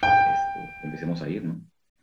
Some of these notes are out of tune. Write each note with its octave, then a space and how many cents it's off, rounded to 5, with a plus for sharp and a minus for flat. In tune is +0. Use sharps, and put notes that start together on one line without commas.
G5 +15